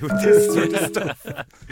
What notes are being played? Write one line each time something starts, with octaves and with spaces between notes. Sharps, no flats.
G3
G#4
E4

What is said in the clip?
with this sort of stuff.